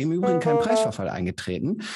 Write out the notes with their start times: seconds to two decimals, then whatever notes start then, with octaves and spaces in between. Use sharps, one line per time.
0.23 B3
0.46 A#3
0.69 A3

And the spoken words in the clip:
im Übrigen kein Preisverfall eingetreten.